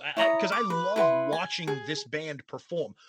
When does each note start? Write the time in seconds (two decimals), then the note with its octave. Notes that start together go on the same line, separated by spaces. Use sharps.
0.17 E4 C#5 A#5 D#6
0.52 D6
0.70 B4
0.96 E4 B4 F#5 C6
1.33 G#5
1.67 G#4